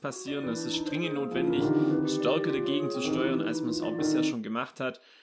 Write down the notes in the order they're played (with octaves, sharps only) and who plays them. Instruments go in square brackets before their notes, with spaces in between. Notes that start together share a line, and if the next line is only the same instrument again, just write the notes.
[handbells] F#4
D5
[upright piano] E3 [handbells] B4
[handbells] D4
D#4
C5
G#4
A#3
[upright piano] F3 [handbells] E4
[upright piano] E3 [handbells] A#4
[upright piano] D3
[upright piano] D#3 [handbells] G4
[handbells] C4
B4
G4
D5
G4
F4
C#5
G#4
C4
[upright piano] D#3
[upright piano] E3 [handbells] G4
[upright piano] E3 [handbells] D#4
[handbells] B4
D#4
F4
D5
[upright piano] D#3 [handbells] A4
[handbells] C4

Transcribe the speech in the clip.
passieren. Es ist dringend notwendig, stärker dagegen zu steuern, als man es auch bisher schon gemacht hat.